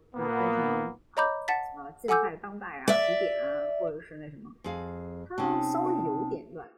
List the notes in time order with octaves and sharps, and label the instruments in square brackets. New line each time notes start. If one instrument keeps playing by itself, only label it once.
[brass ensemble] A#2 A#3 B3
[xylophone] C#5 D#5 A#5 B5 D6 G6
F#5 A5 A6 B6
A4 F#5 G#5 D6 E6 G6
[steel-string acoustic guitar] D5 E5
[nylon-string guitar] F2 G#4 F5
[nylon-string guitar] C3 C#4 [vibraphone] D#4 A5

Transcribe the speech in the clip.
呃分成啊什么近代、当代啊、古典啊，或者是那什么，他稍微有点乱。